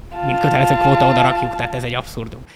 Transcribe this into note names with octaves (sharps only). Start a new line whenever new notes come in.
F4 A5